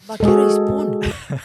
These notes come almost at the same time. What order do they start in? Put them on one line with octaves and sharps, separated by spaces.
A4 G#3 G#4 F#4